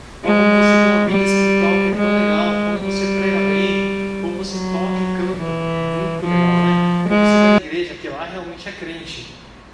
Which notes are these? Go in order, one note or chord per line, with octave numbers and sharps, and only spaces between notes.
G#3
G3
G#3
G3
F#3
E3
F3
G#3